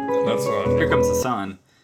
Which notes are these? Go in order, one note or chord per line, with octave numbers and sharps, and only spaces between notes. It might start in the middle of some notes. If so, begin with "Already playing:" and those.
Already playing: C#4 G#4
B4
G#3 D5
C#5
E1 B4
B4